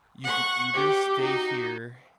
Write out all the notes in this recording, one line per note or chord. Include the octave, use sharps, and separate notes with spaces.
F#5 C#6
G4
D#4 F#4